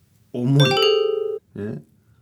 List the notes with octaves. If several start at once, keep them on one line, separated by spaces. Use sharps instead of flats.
C5
G4
G5
A4
G#4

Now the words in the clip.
重い。ね